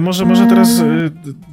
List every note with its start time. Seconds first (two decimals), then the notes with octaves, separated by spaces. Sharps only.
0.22 A#3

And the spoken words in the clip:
Może, może teraz y,